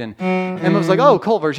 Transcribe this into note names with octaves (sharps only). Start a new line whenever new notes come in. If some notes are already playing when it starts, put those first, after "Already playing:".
F#3
E3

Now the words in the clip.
And Emma was like, Oh, Culver's.